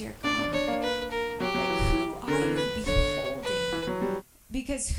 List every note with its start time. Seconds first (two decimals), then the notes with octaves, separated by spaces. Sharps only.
0.24 D4 D5
0.39 D4
0.53 D4 C#5
0.68 A#3
0.82 B4
1.11 A#4
1.40 F#3 G4
1.55 F#3
1.70 E3
2.27 D3 A#4
2.42 E3
2.56 B4
2.86 D3 C#5
3.43 B4
3.72 E3
3.87 F#3
4.01 G3